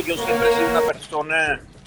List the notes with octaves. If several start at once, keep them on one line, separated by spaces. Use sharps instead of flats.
A#3 A#4 C#5 F#5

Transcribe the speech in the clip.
Yo siempre he sido una persona